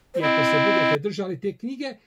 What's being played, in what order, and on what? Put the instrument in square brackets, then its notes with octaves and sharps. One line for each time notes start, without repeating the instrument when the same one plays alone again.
[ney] C5
[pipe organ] C4 E4 [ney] D#5